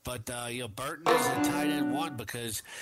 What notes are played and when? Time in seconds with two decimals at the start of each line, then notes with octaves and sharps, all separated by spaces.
1.06 F3 A#3 B3 F4
1.33 F#3 D4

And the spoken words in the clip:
But uh, you know, Burton is a tight end one because